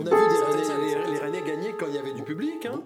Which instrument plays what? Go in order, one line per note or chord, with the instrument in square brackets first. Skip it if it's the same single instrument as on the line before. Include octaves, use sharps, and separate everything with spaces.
[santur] G#4 A4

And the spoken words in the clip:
On a vu des Saint-Étienne, Rennais, les, les Rennais gagner quand il y avait du public. Hein.